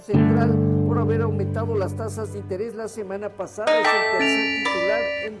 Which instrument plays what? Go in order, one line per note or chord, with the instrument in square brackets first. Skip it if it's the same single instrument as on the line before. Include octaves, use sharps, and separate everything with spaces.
[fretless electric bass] G2 D3 A3
[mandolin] D#4 [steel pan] D#5
[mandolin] A3 [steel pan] G5 A5 D6 [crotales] B6
[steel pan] C#4 [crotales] A6 D7 F7
[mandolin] D5 B5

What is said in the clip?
Central por haber aumentado las tasas de interés la semana pasada. Es el tercer titular en